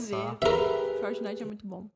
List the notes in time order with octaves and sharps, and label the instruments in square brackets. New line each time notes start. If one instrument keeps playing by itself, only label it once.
[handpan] G4 G#4 B4 [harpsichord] A#4 E5